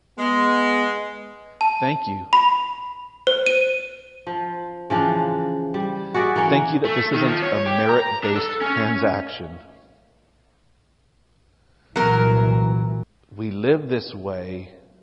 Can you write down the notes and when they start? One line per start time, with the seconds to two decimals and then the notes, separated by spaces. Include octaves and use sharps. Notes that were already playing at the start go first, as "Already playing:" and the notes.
0.18 G#3 B3
1.61 A5
2.33 B5
3.27 C5
3.46 D#7
4.27 F3
4.90 C#3 E3 F3 D4
5.74 G3
6.14 F#4 G#4 D5 E5
6.36 E3 A#3 C#4 C#5
6.85 A3
7.14 D#3
7.27 F3
7.42 C#5
7.66 G4
7.89 A#5
8.24 D4
8.36 A4
8.61 C#4
11.96 C2 A#2 E3 F#3 A#4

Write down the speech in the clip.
Thank you. Thank you that this isn't a merit based transaction. We live this way